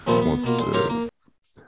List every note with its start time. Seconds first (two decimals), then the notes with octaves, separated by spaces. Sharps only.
0.07 D#2 A#2 F3 A3 B3 C4
0.21 B3
0.44 B2 A#3 F4
0.59 A1 C6
0.73 F4 G4 A#4 C#5
0.89 A#3